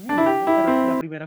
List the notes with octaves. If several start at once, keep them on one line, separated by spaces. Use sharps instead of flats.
D4
E4
G4
E4
C4